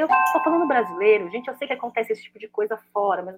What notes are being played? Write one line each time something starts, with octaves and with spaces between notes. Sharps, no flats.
F#5 G5 A5 C6 G6 E7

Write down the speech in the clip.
Eu estou falando brasileiro, gente, eu sei que acontece esse tipo de coisa fora, mas